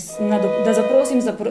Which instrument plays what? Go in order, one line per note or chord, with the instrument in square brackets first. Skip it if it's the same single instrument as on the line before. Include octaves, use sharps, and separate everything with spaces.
[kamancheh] B4 D#5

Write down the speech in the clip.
na da zaprosim za